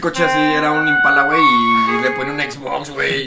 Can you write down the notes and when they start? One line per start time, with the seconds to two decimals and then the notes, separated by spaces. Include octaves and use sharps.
0.15 C4
0.66 F#5
1.32 C#6
1.87 G#4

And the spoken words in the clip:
coche así era un Impala, güey, y le ponía un Xbox, güey.